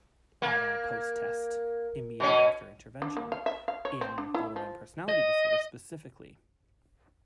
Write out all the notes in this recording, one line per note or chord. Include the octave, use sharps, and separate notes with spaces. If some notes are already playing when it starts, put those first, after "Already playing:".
A#3
B2 C#4
D4
A#3
F5
E5
F5
C#5
C4
D4
E4
F3
D#5